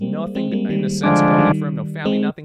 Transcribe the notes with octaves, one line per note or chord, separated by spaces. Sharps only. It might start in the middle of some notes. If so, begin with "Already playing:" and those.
Already playing: G3 G#3 A#3 C4
G#3 C4
G3 A#3
D#3 G3
D3 F3 G#3 D4
D#3 G3
G#3 C4